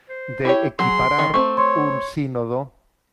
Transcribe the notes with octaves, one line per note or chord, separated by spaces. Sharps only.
C5
E4 G4 C#5
F#3 G#4 C6
D#3
A3 C4 C#6
C#5 C6 C#6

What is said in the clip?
de equiparar un sínodo